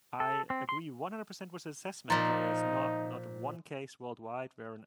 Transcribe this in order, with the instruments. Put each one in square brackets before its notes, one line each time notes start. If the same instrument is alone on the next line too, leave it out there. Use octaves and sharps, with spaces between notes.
[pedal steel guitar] A4
C4
C6
[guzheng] A#2 F3 [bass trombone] D#4 [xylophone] A#5 C6 A6